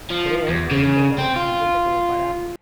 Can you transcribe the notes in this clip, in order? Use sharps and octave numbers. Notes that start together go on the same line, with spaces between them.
F3
E2
C#3
C4
F4